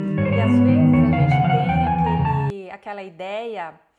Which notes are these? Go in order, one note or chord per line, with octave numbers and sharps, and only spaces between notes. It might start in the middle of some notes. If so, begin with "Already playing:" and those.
Already playing: D#3 G3
G#2 C#5
C5
C#5
B3
D#3
E2 C#5
F5
C#3
F#5
F3 F5
F#5
E2 G5
G#5
E2
A#5
C#3
A5